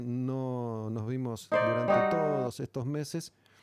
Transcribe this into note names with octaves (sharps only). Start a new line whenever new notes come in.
D#4 C5 D5
G3 D#4 F#4